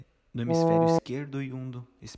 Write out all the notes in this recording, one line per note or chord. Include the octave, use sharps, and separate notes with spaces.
E3